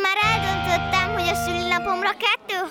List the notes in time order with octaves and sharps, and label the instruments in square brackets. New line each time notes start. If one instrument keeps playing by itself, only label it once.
[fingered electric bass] G#1 D#2 [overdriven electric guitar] A#3 G5 [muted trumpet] F5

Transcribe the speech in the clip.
már eldöntöttem, hogy a szülinapomra kettő